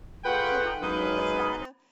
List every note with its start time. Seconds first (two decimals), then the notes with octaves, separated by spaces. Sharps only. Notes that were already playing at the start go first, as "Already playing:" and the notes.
0.25 A3 F4 G#4 B4 F#5 G5
0.81 F#2 F#3 G#3 D#4 B4 F5